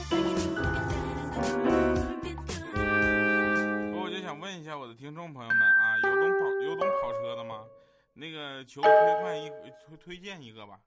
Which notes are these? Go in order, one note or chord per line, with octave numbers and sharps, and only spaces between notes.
C#2 F#3 E4 F#7
D#1 C3 G#4 F#6
A#3 B3 C#4 F4 G4
B3 C4 D#4 E4 F#4 B4
G#2 G4
G6
G4
C#5
A4 D#5 G#5